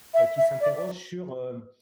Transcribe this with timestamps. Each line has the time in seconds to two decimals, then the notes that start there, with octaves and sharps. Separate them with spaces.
0.14 E5
0.38 E5
0.61 D5